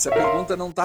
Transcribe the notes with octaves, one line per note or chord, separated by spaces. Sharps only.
A#4 C#5 E5 F5 C6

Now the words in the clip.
se a pergunta não está